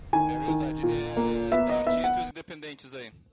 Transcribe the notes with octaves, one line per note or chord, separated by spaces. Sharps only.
D#3 G#5
D#3
A#2
A#3
B3 E5
D#5
B3 E5
F#5